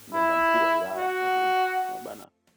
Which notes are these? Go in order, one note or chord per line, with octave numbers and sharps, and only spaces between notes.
E4
F#4